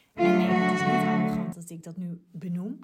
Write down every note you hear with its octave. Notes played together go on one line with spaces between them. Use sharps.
D3 F#3 A3 F4
F#4
D3 F#3 A3